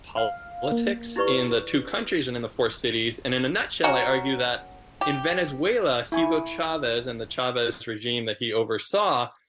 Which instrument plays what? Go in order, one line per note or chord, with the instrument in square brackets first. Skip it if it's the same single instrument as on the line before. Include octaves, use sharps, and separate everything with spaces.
[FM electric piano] F5
A#3
[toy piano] D#4 E4 G4 B4 D5 C#6
[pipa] C#4 F#4 A#4
G4
[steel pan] E4 G#5 C#6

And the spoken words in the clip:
politics in the two countries and in the four cities. And in a nutshell, I argue that in Venezuela, Hugo Chavez and the Chavez regime that he oversaw